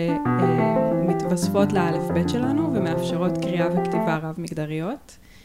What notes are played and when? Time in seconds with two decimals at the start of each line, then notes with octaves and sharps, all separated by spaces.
0.08 D4
0.25 B2
0.42 G4
0.58 A3
0.76 C4
0.91 E3
1.08 G4
1.25 F3
1.42 G2
1.59 D3
1.76 G4
1.93 F3
2.10 F2
2.25 D3
2.42 A2
2.59 E3
2.76 C3
2.92 F3
3.09 C4
3.26 E3
3.43 C4
3.59 F3
3.77 G4
3.93 A3